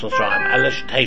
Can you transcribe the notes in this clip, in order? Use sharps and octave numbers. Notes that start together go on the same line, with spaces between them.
C5
D5
G#5
G4